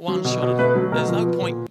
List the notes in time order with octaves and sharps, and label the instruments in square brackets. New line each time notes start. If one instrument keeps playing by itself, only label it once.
[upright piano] F#3
B2
B2
A3 B4
F#3
B2 A#4
F3
B3
A#2